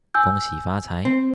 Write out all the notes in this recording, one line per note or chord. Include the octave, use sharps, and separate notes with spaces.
G#5 E6 G6
C4